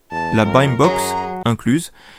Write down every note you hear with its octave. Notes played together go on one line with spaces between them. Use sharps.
E2 A5
F2 A#4
F#2 F#3 G#4 A#5